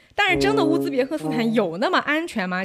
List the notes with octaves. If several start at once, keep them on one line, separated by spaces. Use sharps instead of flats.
C#3
D#3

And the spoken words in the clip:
但是真的乌兹别克斯坦有那么安全吗？